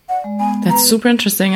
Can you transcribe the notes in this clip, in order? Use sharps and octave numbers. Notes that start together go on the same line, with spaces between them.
D5 F#5
G#3
B3 G#5
B3
B4 A#5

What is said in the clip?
That's super interesting.